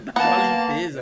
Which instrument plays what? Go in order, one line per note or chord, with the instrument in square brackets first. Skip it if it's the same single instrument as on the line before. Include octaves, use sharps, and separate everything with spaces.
[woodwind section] A#3 [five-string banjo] B3 F#5 [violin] F5 A5